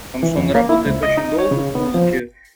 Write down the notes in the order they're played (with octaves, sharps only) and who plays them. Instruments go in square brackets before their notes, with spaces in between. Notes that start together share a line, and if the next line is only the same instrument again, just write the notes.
[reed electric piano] E3
F2
A#3
E4
C#2
D#5
D#4
C#5
C#3
B3
F3